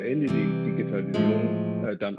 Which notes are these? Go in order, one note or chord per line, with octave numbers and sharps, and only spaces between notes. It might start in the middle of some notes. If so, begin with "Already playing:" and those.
Already playing: G3 B4
C3 E3 G3
A2 F3 G#3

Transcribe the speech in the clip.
Ende die Digitalisierung dann